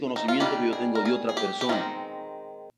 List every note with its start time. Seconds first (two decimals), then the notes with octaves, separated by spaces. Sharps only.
0.16 D#4
0.28 F4
0.40 D#3 G3 D4 G4
0.73 G#4
0.95 A#4
1.05 G#4
1.29 G#4
1.37 G4
1.61 G4
1.69 D#3 G#3 C4 D#4 F4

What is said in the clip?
conocimiento que yo tengo de otra persona.